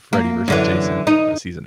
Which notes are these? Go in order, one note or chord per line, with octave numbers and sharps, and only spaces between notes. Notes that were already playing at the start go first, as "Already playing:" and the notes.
A#3
F#2 D3 E3
D#4